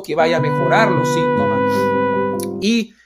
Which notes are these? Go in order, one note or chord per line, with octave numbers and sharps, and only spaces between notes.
B3 B4
D3
F3
B3
D3
B3
G#2
C4
G3
C4
G3
F4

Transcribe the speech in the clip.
que vaya a mejorar los síntomas. Y